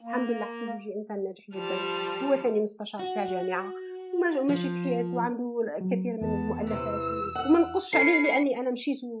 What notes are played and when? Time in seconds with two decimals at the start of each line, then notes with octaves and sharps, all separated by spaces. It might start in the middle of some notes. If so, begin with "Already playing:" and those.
0.01 A#3
1.55 F3 G3 A5 F6
2.99 F#4
4.49 F3
5.81 F#3
6.21 E2 B3 A5
6.67 C3 E3 E6
7.35 F#5
7.93 C#4 A4 C#5 B5 C7 C#7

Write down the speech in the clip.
الحمد لله حتى زوجي إنسان ناجح جدا. هو ثاني مستشار تاع جامعة. وماشي في حياته وعنده الكثير من المؤلفات وما نقصش عليه لأني أنا مشيت